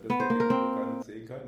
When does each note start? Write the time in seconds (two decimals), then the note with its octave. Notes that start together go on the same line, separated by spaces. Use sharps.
0.10 B3
0.20 C5
0.30 A#3
0.40 A#4
0.50 C4